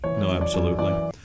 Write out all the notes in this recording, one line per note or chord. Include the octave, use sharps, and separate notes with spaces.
E3 C#5
F#2
D5
F#2
E3 D5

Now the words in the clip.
no absolutely